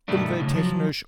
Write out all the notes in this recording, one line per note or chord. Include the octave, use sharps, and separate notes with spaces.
G2 B2 D#3 G3 A3 D4
A2 C#3
F3 F#3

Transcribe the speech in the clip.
umwelttechnisch